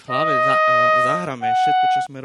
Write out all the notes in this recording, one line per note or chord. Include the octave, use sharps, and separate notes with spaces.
D#5
F#5